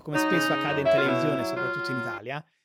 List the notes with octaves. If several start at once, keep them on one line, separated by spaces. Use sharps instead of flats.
F#3 D#4
C#3
C#3
F#2
F#3 E4
F4
B2
E4
F#3
F#3
F#3 F4
F#3
A#2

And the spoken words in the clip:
come spesso accade in televisione, soprattutto in Italia,